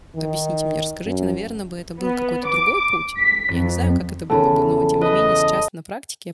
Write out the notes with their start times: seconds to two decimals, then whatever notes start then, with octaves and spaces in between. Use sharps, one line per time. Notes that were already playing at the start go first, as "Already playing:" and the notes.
0.15 D#3
1.05 F#2
2.01 B3
2.47 D6
3.19 B6
3.54 F2
4.30 E2 C#3 A4
5.02 B4 D#5